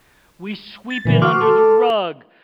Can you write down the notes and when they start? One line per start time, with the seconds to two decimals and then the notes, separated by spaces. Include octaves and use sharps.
0.90 A6
1.05 A#2 D3 E3 F#3
1.22 F#4 C6 D6 F6
1.41 A4